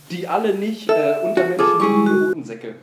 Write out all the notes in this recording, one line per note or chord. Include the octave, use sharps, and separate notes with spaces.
A4 E5
F#4
F4 G#4 A4 D6
G3 G#3 E4 G4 G#4 C#6
F#4